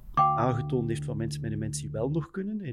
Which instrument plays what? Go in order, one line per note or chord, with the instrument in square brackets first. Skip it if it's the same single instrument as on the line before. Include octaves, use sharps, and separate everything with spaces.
[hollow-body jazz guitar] D2 F5 [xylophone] G5 D6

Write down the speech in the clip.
aangetoond heeft wat mensen met dementie wel nog kunnen.